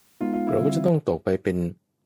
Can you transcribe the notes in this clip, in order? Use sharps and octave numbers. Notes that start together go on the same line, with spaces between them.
G#3 B3 D#4 F4
F4
E4
D3 G3 C4